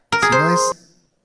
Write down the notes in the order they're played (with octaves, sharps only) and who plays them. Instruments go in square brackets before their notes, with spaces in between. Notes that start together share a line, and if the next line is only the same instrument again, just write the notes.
[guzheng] A#4
G#4
C5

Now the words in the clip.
sino es